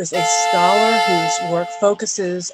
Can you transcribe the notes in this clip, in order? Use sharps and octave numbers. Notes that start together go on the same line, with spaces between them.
A4 F5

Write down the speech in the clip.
is a scholar whose work focuses